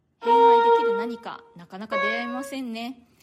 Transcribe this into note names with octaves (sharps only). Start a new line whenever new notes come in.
A#4
C#5